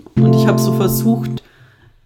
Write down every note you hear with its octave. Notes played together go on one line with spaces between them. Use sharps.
C3 A3 F4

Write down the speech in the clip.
Und ich habe so versucht,